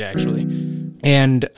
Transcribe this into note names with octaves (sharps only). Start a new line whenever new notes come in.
D#3 F#3 B3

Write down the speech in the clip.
actually. And